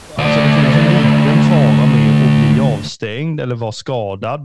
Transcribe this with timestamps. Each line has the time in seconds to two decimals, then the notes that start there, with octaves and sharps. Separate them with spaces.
0.18 D2 D5